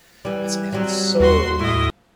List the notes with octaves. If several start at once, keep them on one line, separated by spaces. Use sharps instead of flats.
E3 G3
F#3 G3 C4
D#2 F#4 C6
A2 E4 D#5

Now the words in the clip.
it's and it's so.